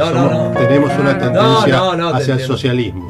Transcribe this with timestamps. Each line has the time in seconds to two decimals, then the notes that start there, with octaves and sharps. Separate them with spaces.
0.15 F5
0.22 A#2 F3 D#5
0.56 C#5
0.89 C#3 F3 F5
1.22 D#5
1.55 A#2 F3 F5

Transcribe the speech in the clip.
No, no, Somos- no. Tenemos una tendencia No, no, no, te hacia el socialismo.